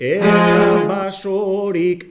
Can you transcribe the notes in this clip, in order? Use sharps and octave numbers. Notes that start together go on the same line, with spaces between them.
F3 G#3